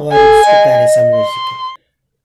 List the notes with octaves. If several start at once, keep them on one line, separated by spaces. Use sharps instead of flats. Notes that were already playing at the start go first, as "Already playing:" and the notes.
A4 G#5
D#5
C6